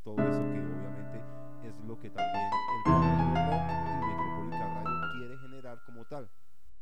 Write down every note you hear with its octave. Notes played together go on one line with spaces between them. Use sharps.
C3 G#3 D4 E5
F5
A5
B5
B5
E2 C3 E3 C6
A5
G#5
F5
G#5
A5
A5
B5
B5
A5
E6
F6